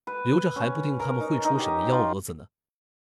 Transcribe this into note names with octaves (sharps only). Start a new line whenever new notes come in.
B4
C#4
A#4
D#4
D#4
G4
F4